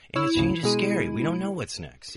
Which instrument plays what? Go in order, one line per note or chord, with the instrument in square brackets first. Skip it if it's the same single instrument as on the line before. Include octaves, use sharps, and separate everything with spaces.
[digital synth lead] E4 [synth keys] C#5 E6 F6
[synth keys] G#1 D2 C#3
B2 G#3 D#7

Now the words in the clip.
And a change is scary. We don't know what's next.